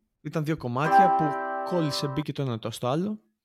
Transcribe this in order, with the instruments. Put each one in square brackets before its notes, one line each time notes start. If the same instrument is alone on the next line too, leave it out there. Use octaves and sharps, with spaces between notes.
[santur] C4 E4 G4 D5